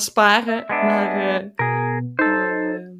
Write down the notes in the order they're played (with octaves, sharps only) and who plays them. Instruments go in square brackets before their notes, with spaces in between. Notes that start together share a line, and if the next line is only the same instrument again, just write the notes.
[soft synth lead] E5
[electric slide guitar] G#3 B3 D4
[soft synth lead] B2 [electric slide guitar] G#4 A#4
[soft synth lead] D#4 [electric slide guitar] A4 C5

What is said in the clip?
sparen. Maar eh,